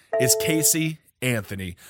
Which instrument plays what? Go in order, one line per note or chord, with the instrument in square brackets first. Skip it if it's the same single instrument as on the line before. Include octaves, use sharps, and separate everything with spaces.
[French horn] A4 [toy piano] E5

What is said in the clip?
is Casey Anthony.